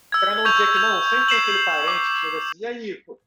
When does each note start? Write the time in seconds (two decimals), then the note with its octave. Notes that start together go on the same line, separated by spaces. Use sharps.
0.12 E6 G#6
0.45 C#6 G6 G#6 F7
0.76 G6 F7
1.28 C7 E7 F#7
1.88 D6